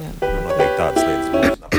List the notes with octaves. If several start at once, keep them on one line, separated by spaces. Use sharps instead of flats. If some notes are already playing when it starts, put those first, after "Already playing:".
G4 B4
C#5
G4 B4
E4 G4
C#4 E4